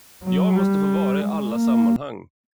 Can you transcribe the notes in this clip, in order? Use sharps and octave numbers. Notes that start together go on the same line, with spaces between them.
F#3
G3
G#3
A#3